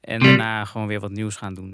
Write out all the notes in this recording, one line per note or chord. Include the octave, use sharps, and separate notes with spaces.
C3 G3